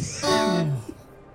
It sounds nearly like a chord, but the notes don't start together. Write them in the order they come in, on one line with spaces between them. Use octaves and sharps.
D4 F#4 A3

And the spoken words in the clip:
Yeah.